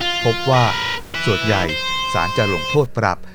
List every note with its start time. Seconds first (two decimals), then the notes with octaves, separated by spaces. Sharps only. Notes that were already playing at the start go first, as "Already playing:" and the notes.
0.01 F4
0.55 A#4 B4
1.15 E4 B4
1.69 C5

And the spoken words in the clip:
พบว่าส่วนใหญ่ศาลจะลงโทษปรับ